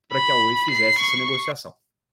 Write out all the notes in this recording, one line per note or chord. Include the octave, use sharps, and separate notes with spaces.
B5
C7
C#6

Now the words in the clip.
para que a Oi fizesse essa negociação.